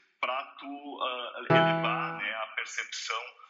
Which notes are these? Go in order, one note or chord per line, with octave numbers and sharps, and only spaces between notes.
E3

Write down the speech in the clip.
para tu elevar, né, a percepção